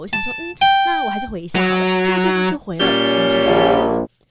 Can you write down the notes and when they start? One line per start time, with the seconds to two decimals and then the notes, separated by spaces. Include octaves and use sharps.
0.13 A5
0.62 G5
1.55 F#3
2.80 A#2 G3 C#4
3.45 A#1